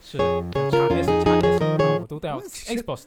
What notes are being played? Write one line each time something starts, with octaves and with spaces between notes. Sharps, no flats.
F2 G#4 C#5
C#3 G#4 C#5
F4 A#4
F2 C#4 F4
D#4 G#4
F3 D#4 G#4
G#4 C#5
D#3 A#4 D#5
G#4 C#5